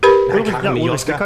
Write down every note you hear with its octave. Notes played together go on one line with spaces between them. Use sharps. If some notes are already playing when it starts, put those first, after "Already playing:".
G4 A#4 B4 B5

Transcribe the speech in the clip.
Nein, Ulrich- Karen ja, Ulrich Mioska.